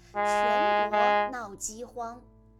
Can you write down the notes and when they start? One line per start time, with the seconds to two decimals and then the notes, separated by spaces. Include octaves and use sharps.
0.16 G#3
0.92 G#3